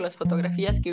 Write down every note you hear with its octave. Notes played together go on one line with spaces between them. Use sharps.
F3
A#1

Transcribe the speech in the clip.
las fotografías que